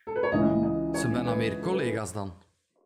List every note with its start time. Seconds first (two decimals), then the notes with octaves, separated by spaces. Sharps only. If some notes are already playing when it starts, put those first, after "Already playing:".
0.07 A4
0.16 B4
0.23 C#5
0.32 C#2 C#3 E3 D#5
0.63 D#5
0.94 C#5
1.26 B4
1.62 A4
1.72 B4